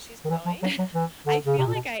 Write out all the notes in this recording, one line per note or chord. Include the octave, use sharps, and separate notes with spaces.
D#3
E3
F3
F#3
F#3
E3
D3
C#3
C3
A#2
B2